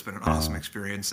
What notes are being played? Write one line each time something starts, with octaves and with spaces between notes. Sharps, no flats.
D#2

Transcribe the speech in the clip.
been an awesome experience.